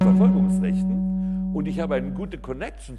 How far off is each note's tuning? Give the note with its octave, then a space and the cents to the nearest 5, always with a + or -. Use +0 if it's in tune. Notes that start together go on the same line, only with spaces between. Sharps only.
F#3 +30